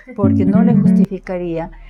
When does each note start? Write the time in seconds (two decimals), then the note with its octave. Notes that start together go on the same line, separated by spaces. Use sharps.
0.23 G2 A3 C#4
0.47 G3
0.54 F#3 A3
0.70 D3 G3
0.85 F#3 A3